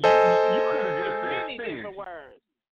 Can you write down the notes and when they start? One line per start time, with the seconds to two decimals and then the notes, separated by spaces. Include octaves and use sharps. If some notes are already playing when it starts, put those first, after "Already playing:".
0.04 A4 C5 D#5 G#5